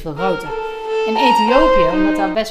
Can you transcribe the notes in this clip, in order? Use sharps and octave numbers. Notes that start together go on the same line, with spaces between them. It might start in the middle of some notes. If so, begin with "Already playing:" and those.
A#4
A4
A4
A#5
C5
D#4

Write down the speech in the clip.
veel groter. In Ethiopië, omdat daar best